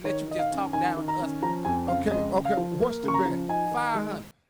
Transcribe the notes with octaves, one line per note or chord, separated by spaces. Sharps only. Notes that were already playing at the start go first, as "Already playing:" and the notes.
D#3 C#5
D#3 D#5
F5
C#4
D#3 G#5
D#3
A#5
C#4
F3 A#5
F2 G#5
C#3 F5
G#3 D#5
C#3
F5
F3
A#3
C#3 C#6
A#5
F3
D#4 G#5
D#3
G#3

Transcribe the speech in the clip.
let you just talk down to us. Okay, okay. What's the bet? Five hundred.